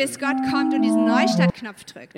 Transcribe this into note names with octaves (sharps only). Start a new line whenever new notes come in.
C4
D#4
A3
B3
F3